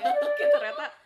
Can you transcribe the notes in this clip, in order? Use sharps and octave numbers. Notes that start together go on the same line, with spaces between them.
F5
F#5
D5